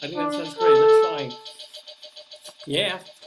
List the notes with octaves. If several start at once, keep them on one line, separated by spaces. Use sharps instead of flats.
D4
A4